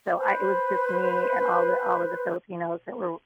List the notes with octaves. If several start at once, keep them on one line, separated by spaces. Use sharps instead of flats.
B4 C5